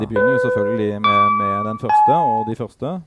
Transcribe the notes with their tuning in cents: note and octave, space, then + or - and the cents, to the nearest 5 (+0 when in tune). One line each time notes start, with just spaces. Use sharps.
B4 +30
D6 -30
G#5 +35